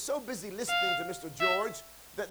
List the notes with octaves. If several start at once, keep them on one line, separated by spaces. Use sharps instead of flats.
F5
E5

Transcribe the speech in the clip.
so busy listening to Mr. George that